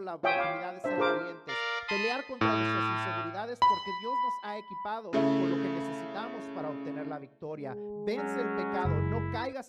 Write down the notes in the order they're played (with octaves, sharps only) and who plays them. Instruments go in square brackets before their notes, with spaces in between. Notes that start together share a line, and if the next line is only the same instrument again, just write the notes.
[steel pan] F4 C#5 E5 G5 G#5 D#6
F4 F5 B5 D6
D4 C5 E5
F4 G#4 A#4 C5 D6
[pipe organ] A#4 D5 F5
A5 B5 C6 D#6
[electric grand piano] A2
B5
[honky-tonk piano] C#3 A3 E4
[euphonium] G#3
[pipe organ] F#3 C#4
[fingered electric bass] F#1 [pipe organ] E4